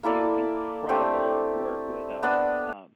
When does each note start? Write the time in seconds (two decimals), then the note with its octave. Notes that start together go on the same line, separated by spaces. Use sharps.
0.03 A#3 E4 A4 D5
0.89 A3 C4 D4 G4
2.23 B3 D4 D#6 E6